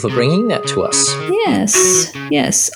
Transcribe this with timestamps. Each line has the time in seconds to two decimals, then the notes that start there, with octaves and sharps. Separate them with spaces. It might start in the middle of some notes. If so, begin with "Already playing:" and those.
0.10 C3 G#4
0.64 C#3
0.93 C#3
1.07 C#3
1.20 D#3
1.46 F#3
1.74 E3 F#4
1.84 F#3
1.94 E3
2.15 C#3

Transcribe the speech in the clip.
for bringing that to us. Yes, yes,